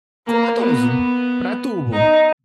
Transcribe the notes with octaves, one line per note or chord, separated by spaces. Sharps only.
A#3
B3
D#4